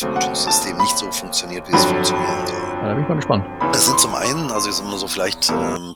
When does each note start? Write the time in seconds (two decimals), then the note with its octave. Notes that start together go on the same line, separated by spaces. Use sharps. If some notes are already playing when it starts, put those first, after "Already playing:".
Already playing: D#2 C#3 F#3 A3 C4
0.16 F#5
0.47 A5
0.79 B5
1.73 G1 F2 D3 F#3 B5
3.60 E2 C#3 E3 B5
3.87 B5
3.93 C6
4.24 C#6
4.55 C6
5.49 E2 B2 G3 A#3